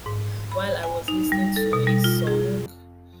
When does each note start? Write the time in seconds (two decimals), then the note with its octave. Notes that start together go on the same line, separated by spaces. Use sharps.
0.06 G#2
0.52 B5
0.83 G#5
1.08 D#4
1.32 G3
1.56 A4
1.73 B2
1.87 G3
2.04 F4
2.27 G#4